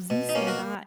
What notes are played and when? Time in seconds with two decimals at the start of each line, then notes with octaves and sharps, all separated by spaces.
0.10 B2
0.29 D#4
0.35 A#3 C#4
0.47 F#4 A#4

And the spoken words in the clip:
siehst dann da